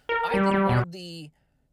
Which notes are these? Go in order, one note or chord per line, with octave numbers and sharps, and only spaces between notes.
A#4
G3
G3
B2